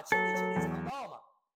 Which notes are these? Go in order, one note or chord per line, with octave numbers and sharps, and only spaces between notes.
F#3 A4
F#3
E2